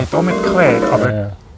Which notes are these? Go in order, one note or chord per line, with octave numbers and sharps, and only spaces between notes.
D4 F4 G4 A4
F#3 G#3 A#4 C6 C7
F#3 G#3 C#4 F#4 G4
A3 C#4 D#4 F4 G#4 A#4
D#4 E4 G4 G#4 C#5 D5